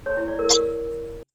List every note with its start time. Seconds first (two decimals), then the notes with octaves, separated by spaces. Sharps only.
0.06 C#5
0.17 E4
0.28 D5
0.39 A#4
0.50 A#4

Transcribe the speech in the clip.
Yeah, you can't just be.